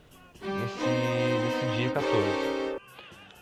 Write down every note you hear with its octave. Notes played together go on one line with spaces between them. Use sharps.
G3 G4
B3 C4 D#4 C5
C#4 D#4 G4 A4 A#4 C5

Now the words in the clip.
nesse, nesse dia 14.